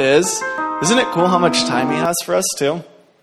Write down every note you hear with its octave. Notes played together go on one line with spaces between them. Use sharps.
A4
C5
D#4
F4
B3
E4
D#3
G4